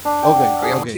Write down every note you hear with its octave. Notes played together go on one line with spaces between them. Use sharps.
D4
G5
F#5
G#4